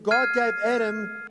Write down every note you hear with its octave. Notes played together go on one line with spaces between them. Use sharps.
F6 G#6 C7 D#7